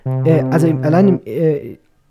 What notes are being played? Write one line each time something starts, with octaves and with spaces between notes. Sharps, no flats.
C3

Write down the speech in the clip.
äh, also im, allein im, äh,